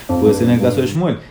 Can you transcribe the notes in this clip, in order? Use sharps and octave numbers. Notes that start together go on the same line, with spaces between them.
F2
G2
F2
G2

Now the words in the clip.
puede ser en el caso de Shmuel.